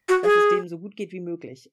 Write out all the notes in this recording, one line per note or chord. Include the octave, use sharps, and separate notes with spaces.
F#4
G#4